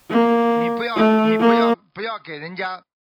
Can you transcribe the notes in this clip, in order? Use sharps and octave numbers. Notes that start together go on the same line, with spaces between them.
A#3
A3
A#3